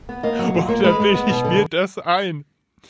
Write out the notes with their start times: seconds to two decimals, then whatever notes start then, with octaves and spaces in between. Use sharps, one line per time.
0.09 B3
0.23 A#3 D#5
0.39 F#3
0.54 A#2
0.68 A#3
0.84 G#3 B4
1.00 G#3
1.15 B3
1.30 B2
1.44 D3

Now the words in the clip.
Oder bilde ich mir das ein?